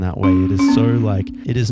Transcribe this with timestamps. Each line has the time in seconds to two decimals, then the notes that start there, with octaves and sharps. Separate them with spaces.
0.23 C#4
0.59 C#4
0.68 B3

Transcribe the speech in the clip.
that way. It is so like it is